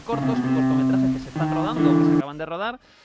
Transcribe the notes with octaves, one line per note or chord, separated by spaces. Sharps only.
C#3
C3
B2
C3
D#3
D3 E3